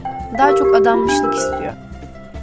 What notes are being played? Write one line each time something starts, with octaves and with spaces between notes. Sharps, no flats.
G5
F5
G4
A#4
G4
F4
D4
A#4
C5
G5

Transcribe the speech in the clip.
daha çok adanmışlık istiyor.